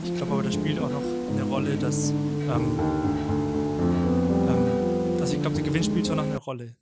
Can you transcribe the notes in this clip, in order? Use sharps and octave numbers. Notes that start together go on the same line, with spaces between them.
F3
G#3
D2
B3
F4
G#2
D3
D3
D3
D3
D#2
D#2
D2
D2
D2
F2
B3
G3
B3
F3
F3
D3
D#2
G#3
C4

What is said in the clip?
ich glaube aber, da spielt auch noch eine Rolle, dass, ähm, ähm, also ich glaube, der Gewinn spielt schon noch eine Rolle,